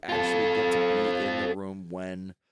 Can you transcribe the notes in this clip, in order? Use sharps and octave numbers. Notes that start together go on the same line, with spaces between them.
F4 A4